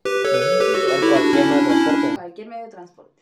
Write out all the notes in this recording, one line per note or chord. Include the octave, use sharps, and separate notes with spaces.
G4 B4
A4 C#5
B4
A4 C#5
G4 B4
F#4 A4
F#4 A4
E4 G4
D4 F#4
C#4 E4
D4
C#4 E4
D4